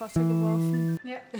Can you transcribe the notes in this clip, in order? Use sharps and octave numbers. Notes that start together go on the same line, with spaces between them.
E3